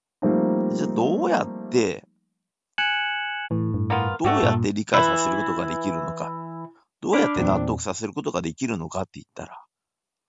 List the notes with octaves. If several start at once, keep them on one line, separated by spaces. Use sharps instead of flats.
F3 G3 A3 A#3 C4 D#4
G#5 F#6 G#6 C#7 E7 F#7
A2 E3
G2
A#3 B3 F4
G#2 A3 F#4 G4
G2 A#2
E3 E4
D4 D5 B5 D6 F6
E2 A#2 C4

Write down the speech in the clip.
じゃあどうやって、どうやって理解させることができるのか、どうやって納得させることができるのかって言ったら、